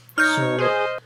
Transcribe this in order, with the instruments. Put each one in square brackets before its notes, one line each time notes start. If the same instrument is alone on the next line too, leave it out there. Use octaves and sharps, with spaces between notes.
[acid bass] D#4 [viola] C#5 [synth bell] F6 G6
[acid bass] G#4 [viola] C5 D#5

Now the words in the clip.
So